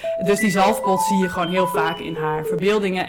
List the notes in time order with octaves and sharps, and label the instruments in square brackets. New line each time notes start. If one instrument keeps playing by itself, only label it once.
[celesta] E5
B6
C5
B5
A5
F#6
G7
B5
G#4
F#7
A#4
A4